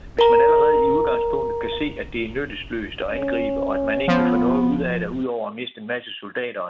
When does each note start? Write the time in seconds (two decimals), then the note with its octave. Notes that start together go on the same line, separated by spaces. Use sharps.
0.19 A#4 A#5
3.10 C#4
4.08 F3 B3